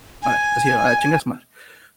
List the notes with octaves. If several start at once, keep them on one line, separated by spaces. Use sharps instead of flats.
G#5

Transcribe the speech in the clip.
Órale, así, a chingar a su madre.